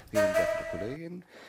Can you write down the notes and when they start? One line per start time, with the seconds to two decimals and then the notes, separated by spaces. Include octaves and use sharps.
0.15 D#5
0.34 E5